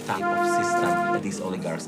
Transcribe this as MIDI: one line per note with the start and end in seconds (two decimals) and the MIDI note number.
0.20 1.15 65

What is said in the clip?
type of system that these oligarchs